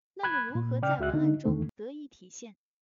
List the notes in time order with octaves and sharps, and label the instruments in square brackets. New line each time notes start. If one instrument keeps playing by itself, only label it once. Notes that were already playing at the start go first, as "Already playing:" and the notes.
[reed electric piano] B5 F#6 G#6
A#2
C#3 D5 G5 F6
C#2 F#4 E5 F#6
D3 D#4
E2 D3 D#3 A3